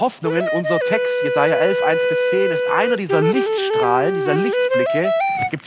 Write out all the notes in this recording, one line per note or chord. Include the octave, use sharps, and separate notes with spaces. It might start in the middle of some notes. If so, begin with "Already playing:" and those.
A4
B4
E5
D#5
D#5
B4
G4
A4
G4
A4
G4
A4
G4
F#4
G4
B4
C5
E5
E5
G5
F#5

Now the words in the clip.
Hoffnungen, unser Text, Jesaja 11, 1 bis 10, ist einer dieser Lichtstrahlen, dieser Lichtblicke, gibt